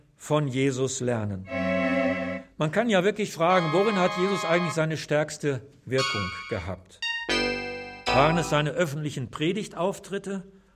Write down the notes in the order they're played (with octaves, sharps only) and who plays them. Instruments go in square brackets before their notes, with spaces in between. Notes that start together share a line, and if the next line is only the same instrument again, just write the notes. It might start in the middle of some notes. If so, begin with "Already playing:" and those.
[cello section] F#2 C4 C#5 E5
[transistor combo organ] D#5 G#5 C6 C#6
[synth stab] C#6 D#6 F6 F#6 C#7 D7
A#5
G1 B3 G5 C7 E7
A1 B3 G4 E6 D#7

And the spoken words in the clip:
von Jesus lernen. Man kann ja wirklich fragen, worin hat Jesus eigentlich seine stärkste Wirkung gehabt? Waren es seine öffentlichen Predigtauftritte?